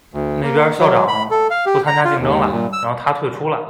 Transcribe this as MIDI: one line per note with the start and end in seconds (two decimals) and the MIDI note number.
0.14 0.42 38
0.43 0.72 58
0.79 1.05 54
1.08 1.23 83
1.31 1.47 69
1.50 1.65 77
1.66 1.80 67
1.87 2.01 82
2.05 2.16 65
2.20 2.50 39
2.52 2.67 46
2.73 2.83 88